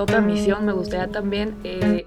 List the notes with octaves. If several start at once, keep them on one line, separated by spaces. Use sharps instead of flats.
G#3
G#3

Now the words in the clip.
otra misión me gustaría también eh,